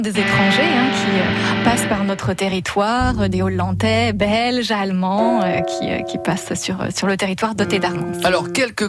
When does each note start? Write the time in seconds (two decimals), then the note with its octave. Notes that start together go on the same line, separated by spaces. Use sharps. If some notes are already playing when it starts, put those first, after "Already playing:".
0.15 A2 G3
3.00 G#1 G2
5.18 F4 F#4 C#5 E5 F#5
7.59 F3